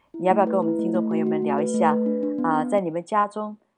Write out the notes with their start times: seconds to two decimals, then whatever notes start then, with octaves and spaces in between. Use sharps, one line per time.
0.14 E4
0.31 A3
0.47 B4
0.62 E4
0.79 A3
0.95 A3
1.11 F#4
1.27 F#4
1.42 A3
1.58 B4
1.74 A3
1.91 B4
2.06 D4
2.23 D4
2.38 B3
2.55 B3